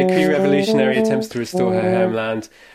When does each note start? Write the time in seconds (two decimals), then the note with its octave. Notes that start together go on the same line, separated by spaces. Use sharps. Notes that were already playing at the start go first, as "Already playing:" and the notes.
Already playing: F#3
0.38 G3
0.67 A3
0.95 A3
1.53 F#3
1.82 F#3